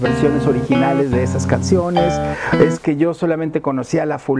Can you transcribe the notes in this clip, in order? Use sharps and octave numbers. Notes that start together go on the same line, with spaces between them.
D2 C3 A#3
E3 C#4
F#2 C3
D2 D3 D5 G5
E3 B3 E4 B4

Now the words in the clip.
versiones originales de esas canciones, es que yo solamente conocía la,